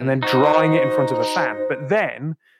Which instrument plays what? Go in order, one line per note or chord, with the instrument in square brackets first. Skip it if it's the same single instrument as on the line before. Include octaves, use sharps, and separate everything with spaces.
[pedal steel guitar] D#4 F#4 [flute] C5